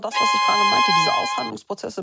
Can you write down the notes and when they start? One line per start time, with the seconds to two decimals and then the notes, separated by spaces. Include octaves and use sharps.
0.13 G#5 C6